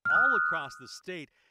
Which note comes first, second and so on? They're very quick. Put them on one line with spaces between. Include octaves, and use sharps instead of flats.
F6 F#6 D#6